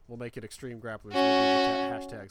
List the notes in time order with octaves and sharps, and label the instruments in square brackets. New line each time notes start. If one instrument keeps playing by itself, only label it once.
[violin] C#4 F#4